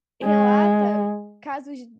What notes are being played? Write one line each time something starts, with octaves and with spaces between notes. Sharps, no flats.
G#3